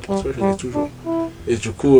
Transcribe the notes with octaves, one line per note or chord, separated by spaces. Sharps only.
G3
G3
D4
E4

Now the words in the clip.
portefeuille, j'en ai toujours. Et du coup,